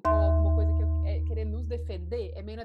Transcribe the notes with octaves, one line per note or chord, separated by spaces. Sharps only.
D#2 E5 C6